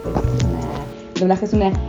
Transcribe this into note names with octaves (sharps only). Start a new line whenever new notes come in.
B2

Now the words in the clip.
Pues, el doblaje es una